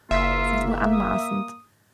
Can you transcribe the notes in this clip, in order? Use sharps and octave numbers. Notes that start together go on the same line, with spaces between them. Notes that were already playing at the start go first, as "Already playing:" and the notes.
F#1 A#3 F4 E5
D#6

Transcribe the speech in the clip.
Das ist uranmaßend.